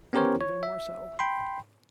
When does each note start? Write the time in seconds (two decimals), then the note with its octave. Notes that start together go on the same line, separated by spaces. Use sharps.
0.13 B3 C#4 G4 A#4 C5 C#5
0.41 C#5
0.63 E5
1.19 G5 B5 C6